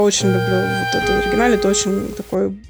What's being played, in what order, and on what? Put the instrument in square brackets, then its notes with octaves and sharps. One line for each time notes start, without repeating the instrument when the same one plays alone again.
[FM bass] A#2 [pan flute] A#4 [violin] G5
[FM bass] A1 [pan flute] G#4